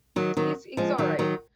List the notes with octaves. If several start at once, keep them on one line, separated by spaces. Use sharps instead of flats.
D#3 F#3
D#3 F#3
F3 G#3
D#3 F#3
D#3 F#3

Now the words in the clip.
He's he's all right.